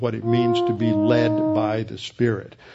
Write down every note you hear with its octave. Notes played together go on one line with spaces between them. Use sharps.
F4
D#4